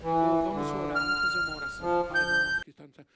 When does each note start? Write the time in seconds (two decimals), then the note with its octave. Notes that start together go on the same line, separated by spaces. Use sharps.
0.01 E3
0.53 D3
0.95 F6
1.81 F3
2.15 G6